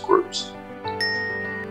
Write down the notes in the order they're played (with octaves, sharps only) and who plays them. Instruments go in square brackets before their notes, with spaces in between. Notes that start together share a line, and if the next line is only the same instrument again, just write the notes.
[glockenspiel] A#6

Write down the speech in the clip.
groups?